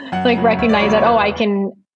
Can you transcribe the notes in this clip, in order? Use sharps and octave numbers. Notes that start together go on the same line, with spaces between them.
F#2 F#5
C#3 F#3
D2 E5
D5
C#3 F#3 A#3 C#5
D5
E2 B4